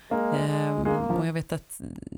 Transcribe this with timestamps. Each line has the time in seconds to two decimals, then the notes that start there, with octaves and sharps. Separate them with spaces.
0.11 G#3 A#3
0.49 G#3
0.85 G#3 A#3
1.10 F3